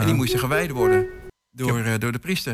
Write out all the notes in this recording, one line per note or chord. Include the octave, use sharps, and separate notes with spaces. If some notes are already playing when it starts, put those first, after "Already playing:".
E4
F#4
G#4
F#4